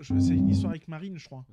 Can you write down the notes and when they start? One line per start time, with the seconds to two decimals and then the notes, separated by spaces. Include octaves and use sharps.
0.10 G2 C4
0.27 G2 F3
0.39 G3
0.46 G2
0.51 G#3